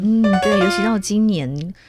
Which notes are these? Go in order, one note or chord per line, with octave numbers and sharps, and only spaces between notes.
D5
F#5
C#5
D5
F4